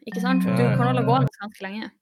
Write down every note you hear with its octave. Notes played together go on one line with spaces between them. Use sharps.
F#3
C4
C3
D#3
C4
C#3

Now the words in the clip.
ikke sant? Ja, Du kan holde gående ganske lenge.